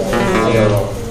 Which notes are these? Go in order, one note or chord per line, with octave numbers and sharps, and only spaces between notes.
A#2
G3
F#3
A2